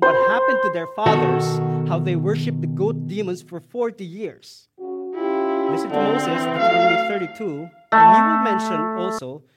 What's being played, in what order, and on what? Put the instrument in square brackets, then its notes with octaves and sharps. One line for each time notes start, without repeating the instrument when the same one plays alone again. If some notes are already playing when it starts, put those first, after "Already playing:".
[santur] C5
[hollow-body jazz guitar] B2 D#3 F#4 A4
[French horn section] C#3 F#4
[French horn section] C#4 F4 G4 [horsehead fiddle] E4
[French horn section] F#2 D3 [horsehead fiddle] C4
[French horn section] E3
[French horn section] F#3 A3 [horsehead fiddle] F5
[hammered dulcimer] A3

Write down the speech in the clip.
what happened to their fathers, how they worshiped the goat demons for 40 years. Listen to Moses, Deuteronomy 32, and he will mention also